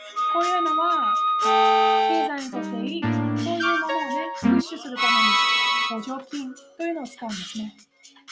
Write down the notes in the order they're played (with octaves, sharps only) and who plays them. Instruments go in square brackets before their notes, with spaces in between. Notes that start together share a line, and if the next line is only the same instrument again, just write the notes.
[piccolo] D#6
[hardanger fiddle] A3 G5
[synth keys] G3 D#4
A2 A#3 D4
C#6 D6 F6 G6
C#5 A#5
F#2 G3 A#3 C4
[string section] B5 C#6 D#6 E6